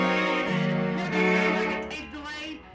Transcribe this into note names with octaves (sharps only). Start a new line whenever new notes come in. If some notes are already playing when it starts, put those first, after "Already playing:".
Already playing: F#3 C4 D#4 A#4 C#5
D#3 F#3 A#3
F#3 A3 D#4 F#4 A4